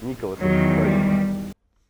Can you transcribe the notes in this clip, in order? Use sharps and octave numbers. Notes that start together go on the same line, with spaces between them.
E2 D#3 F#3
G3